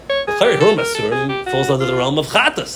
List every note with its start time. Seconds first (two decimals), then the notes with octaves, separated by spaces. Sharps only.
0.10 C#5
0.27 G#4
0.44 G4
0.60 A4
0.78 A#4
0.95 A4
1.12 G#4
1.29 G4
1.47 F#4
1.81 F4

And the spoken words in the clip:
Asurim falls under the realm of chatas.